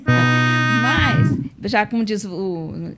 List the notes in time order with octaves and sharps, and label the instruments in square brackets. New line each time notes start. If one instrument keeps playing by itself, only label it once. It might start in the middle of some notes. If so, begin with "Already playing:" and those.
[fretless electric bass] B2 [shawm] D#4